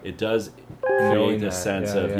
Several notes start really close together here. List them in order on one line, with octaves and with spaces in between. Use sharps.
C5 G#5 G4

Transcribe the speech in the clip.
it does Knowing create a that, sense yeah, of yeah.